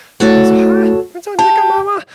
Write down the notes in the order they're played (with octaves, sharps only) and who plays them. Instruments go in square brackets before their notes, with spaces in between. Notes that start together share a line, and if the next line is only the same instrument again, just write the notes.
[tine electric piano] A3 E4 [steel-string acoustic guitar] F#4 A4 C#5
[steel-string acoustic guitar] G4 [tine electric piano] A5